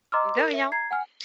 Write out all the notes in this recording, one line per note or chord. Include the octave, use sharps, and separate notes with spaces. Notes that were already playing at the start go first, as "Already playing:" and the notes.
D#5 A#5 C6 D6 E6 F6
A#4
E5
A#5 G#6 C7
F#5 G#5 F6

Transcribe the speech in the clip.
De rien.